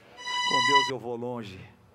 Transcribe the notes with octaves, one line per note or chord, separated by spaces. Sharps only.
B5